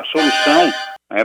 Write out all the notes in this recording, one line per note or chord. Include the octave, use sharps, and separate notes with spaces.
D#5 G5 C6 F#6 G6 A6